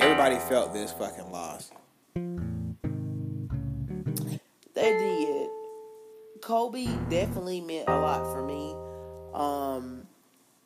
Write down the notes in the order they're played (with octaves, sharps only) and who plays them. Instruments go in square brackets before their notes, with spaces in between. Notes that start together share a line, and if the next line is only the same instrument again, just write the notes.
[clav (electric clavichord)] E2 F3 C4 G4 F#5
[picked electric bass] F3
E2 A2
G#2 C3 D#3
C2 A2 C#3
D2 F#3
B2 D3 D#3 G3
[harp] A4 C7
[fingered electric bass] D#1 E2 A#2
[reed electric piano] E2 G4 C5 D#5 A#5 D#6